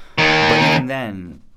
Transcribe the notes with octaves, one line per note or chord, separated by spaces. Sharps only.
D#2 D#3